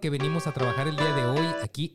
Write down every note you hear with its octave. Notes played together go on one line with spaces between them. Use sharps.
G4 C#5
G4 C#5
E4 B4 D5
E4 B4 D5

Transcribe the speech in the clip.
que venimos a trabajar el día de hoy aquí